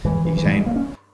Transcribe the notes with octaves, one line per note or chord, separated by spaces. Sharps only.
G#2 E3
E3
E3
G#2 G3
G#3
A#3
C#4